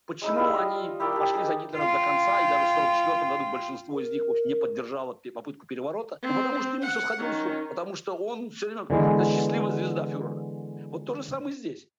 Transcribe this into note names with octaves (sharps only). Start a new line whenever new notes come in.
G#3 D#4 E4
G3 E4 F4
D#5
E4 G4 A#4 D5
D4 G4
D#4 G#4
F4 G5
A#4
C4
F#5
D#3 C#4
D3 E3 G#3 B3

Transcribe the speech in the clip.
Почему они пошли за Гитлером до конца, и даже в 1944 году большинство из них в не поддержало попытку переворота? Ну, потому что ему все сходило с рук, потому что он все время счастливая звезда фюрера. Вот то же самое здесь.